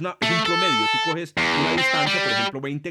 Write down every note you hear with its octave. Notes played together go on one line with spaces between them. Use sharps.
A3
A4
E2
C4
G3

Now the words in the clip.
una, es un promedio. Tú coges una distancia, por ejemplo, 20